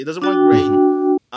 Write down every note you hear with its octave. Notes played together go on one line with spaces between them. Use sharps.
D4 F#4 G5